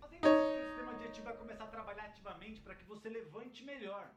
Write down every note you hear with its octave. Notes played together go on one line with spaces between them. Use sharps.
D#4 C#5